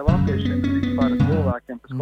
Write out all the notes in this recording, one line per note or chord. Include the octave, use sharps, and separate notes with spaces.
F#2 C#3 F#3
G#3
B3
C#4
B3
B3
F#2 C#3 G#3
F#3